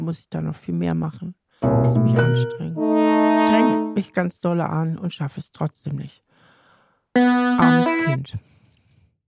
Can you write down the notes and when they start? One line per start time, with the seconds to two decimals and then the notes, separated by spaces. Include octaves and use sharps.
1.62 D#1 C2 C#5
1.75 B2
1.95 A2
2.16 A#4 F#6
2.77 A3 D#4
7.16 B3
7.62 B3
7.86 E4